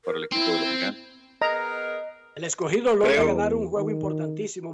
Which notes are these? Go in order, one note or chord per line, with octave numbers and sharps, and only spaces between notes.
A#4
C4 E4
B3 G#4 A#4 D#5 A#5
E2
D#3